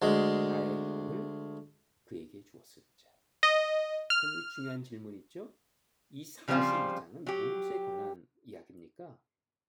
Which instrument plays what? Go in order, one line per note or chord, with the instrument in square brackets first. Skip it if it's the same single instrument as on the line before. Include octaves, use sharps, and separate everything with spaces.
[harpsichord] D2 G#3
[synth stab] D#5
F6
[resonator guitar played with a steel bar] C#3 F3 G3 A#3 C4 F4
F#3 G4